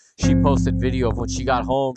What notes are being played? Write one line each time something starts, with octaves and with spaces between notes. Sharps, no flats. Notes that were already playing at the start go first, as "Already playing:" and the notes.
A#1 G#2 F3 C4